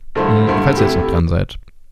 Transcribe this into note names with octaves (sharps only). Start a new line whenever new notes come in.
G2 D3 A3 E4 C5
G2 D3 A3 E4 C5
C3 A3 E4 G4